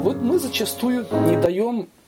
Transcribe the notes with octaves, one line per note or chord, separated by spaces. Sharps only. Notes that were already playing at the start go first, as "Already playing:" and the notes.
Already playing: G#1 F#2 C#3
A2 G#3 C4 D#4